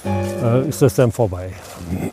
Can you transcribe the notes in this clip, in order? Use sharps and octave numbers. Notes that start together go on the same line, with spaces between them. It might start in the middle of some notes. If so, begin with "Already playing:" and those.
G2 F4 C#5 D5 G#5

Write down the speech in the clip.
äh, ist das dann vorbei.